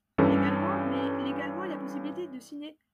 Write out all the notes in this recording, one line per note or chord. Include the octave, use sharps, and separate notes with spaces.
G2 E3 C#4 A4